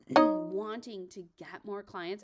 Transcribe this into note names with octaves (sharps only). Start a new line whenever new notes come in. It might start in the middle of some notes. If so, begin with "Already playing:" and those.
D#4 C#5 D#5